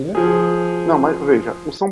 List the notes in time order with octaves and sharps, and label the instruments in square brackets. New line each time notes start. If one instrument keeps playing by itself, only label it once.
[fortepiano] F3 G#4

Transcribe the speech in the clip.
né? Não, mas veja, o São